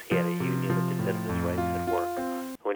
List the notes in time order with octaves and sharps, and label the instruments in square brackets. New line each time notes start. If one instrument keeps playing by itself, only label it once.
[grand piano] F3
C3
F3
A2
F2
F4
F4
C4